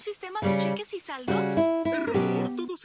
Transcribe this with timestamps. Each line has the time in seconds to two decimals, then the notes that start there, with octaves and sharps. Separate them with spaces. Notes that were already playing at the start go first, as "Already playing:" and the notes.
0.42 C#3 G3 C#4
1.28 C#3 G3 C#4 F#4
1.57 E4
1.85 E4
2.07 A#4
2.14 B2 F#3 C#4 G4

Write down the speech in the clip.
sistema de cheques y saldos? Error, todos